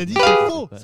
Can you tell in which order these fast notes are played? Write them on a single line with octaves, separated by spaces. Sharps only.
G4 B4 F5 G#4